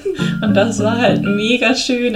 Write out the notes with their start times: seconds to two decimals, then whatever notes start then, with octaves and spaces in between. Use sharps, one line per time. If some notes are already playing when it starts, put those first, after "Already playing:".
0.19 D3 F3 A3 F6
0.48 A2 G3 C#4
0.78 A2 G3 C#4
1.08 C#3 F3 A3 D4
1.26 F6